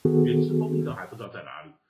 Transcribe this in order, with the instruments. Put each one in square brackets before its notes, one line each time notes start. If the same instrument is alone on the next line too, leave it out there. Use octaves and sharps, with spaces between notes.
[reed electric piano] D#3 B3 F#4 G#4 A4